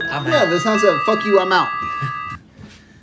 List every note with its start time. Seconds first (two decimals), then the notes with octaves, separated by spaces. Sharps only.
0.01 G#6
0.31 D#6 B6
0.75 D6